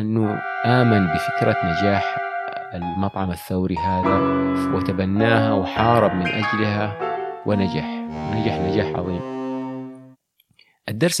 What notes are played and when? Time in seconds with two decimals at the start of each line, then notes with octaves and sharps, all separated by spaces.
0.22 G4 F5 F#5
2.82 G#5
3.76 A#5
4.03 F#2 C#3 E4 B4 D6 E6
5.16 C#4 F5
5.76 G1 D#3 F5 G6 F7
6.25 G6 C7 D7 D#7 F7
6.42 G#5 C#6 D#6 G#6 C#7
6.64 E3
7.00 F#4 G4 A4 F5
7.46 A#3
8.07 D#2
9.00 C3